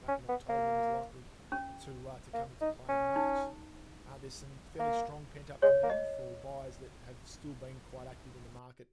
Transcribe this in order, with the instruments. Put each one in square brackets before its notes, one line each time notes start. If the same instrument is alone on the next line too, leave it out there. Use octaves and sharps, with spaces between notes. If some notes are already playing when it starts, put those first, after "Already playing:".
[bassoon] C#4
B3
A#3
[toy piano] C#4
[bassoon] A#3
D#4
C#4
[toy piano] D#4
[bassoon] A#3
[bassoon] G#3 [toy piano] C#5
[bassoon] A#3
[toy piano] D#5